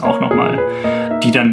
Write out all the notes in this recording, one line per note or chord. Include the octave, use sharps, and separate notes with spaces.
A#3 C#5
A#2 G#4
A#2 B4
A#3 D#5
D#4 E5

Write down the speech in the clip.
auch nochmal die dann